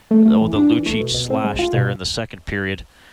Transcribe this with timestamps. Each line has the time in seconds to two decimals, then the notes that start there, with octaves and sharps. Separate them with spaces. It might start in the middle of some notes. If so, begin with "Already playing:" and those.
0.11 A3
0.26 A3
0.41 E3
0.55 D4
0.71 E3
0.86 A3
1.00 B2
1.14 B2
1.30 C4
1.44 G#3
1.59 F4
1.74 B2